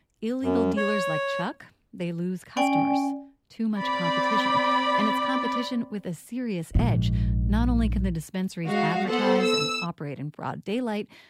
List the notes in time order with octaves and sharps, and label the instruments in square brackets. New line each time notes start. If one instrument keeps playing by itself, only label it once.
[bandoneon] F#2
C#5
[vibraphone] C#4 D5 G5 G#5
[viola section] C4 D5 B5
[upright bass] A#1 G#2
[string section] G#3 F#4 F5
B3 A4 C5 F#5
E6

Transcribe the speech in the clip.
illegal dealers like Chuck, they lose customers. Too much competition. And it's competition with a serious edge. Not only can the dispensaries advertise and operate in broad daylight,